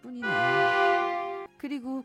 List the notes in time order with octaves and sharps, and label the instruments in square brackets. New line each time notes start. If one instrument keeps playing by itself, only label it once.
[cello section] F4 G4 [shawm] B4